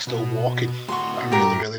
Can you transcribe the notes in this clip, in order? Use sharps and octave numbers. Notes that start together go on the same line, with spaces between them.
B2 F#4
A2 F#4 F#5 C6 C#6
G4 A#4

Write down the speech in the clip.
still walking. I really, really